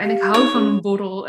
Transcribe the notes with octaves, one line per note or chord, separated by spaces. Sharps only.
G4 F5
B3 D#4 C#5
C#4 G#4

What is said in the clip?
En ik hou van een borrel.